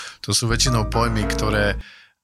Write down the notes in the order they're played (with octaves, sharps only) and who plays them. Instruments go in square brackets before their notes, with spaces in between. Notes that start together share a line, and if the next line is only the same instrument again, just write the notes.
[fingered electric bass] F1
[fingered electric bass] A1 [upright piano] D#4 D6
[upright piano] F1 D#6
C#3 A3 A#3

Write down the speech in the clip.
To sú väčšinou pojmy, ktoré e,